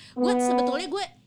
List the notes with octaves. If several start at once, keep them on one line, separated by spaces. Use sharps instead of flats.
B3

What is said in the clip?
gue sebetulnya gue